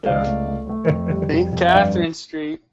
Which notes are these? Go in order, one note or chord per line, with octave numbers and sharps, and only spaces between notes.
C#2 D5 F5
A3
A3
A3
F2
G3
F2
F2
E5
G2 D5 F5